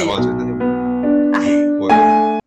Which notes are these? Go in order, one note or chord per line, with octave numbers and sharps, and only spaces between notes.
B1
B3
D4
D4
A3 G#5